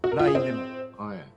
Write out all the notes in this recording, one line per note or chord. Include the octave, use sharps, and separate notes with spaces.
F#4
A#4
F4
G#4
C4